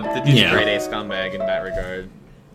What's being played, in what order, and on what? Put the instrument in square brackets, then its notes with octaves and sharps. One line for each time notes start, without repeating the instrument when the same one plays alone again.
[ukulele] E4 D5 A5
D#4 F#4 C#5 D#5
C#5
E5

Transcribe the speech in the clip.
The dude's Yeah. a grade A scumbag in that regard.